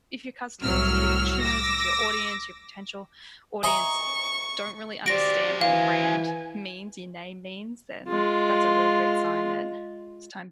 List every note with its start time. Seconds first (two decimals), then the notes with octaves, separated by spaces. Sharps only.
0.62 C2 A2 F#3 E6 F6
1.40 D6 E6 A#6
3.63 D#5 E5 G#5 A#5 C#6
5.06 F#4 G4 C5 D5 A#6 D7
5.61 E3 F5 G#5
8.08 G#3 F4